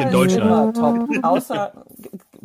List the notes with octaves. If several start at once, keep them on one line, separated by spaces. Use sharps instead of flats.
F#3
A3
A#3
D4
C4
A#3
C4